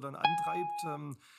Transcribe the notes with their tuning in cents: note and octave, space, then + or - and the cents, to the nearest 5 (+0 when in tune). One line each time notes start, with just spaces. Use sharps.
G#5 -5